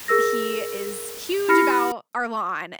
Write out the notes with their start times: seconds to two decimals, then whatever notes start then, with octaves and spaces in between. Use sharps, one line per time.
0.08 G#4 A#4 E6 A#6
1.48 E4 G4 B5 F6 A#6 C#7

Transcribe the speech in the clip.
He is huge about our lawn.